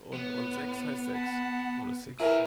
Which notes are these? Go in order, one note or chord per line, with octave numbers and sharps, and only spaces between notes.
A2 B3
F#5 A5 B5
A#2 E4 G#4 A#4 B4 F6